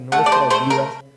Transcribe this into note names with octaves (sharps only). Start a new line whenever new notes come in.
A3 F#5
D5
C5
A3 C5
A#4